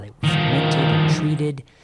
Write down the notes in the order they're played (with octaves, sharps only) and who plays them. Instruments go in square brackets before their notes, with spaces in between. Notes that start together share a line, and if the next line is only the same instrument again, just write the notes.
[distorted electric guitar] D#3 F3